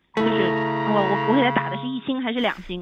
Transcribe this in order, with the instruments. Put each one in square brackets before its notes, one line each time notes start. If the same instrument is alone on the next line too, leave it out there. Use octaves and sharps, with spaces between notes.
[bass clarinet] C#3 [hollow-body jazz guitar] A3 [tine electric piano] E4 A4 [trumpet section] A#5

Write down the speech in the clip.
就是。我我我给他打的是一星还是两星？